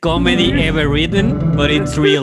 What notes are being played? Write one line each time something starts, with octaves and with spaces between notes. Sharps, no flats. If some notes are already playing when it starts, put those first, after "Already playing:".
A#1 A#2
C#4
B3
G3
F#1 F#2 C#3
A#1 A#2
G3
E1 D2 C#3 F#3
D3
E3
C#2 B2 D3
D3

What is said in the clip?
comedy ever written, but it's real